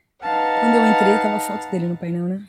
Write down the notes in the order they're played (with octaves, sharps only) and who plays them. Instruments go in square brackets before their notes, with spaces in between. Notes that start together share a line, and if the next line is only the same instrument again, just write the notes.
[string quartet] D#4 B4 F5 F#5 A5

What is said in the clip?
Quando eu entrei, tava a foto dele no painel, né?